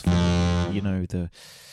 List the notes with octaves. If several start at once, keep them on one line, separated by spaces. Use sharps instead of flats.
F2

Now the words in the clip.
for you. You know, the